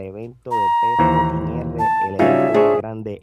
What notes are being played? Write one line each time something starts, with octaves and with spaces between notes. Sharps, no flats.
A#5
D#2 E3 C5
A5
C#3 F#3 G3 D#4 F4 G#4 E5
D4 G#4 C5 C#5